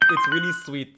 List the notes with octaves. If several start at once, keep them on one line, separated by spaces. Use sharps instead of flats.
G6
D#6
C6
G6
F#6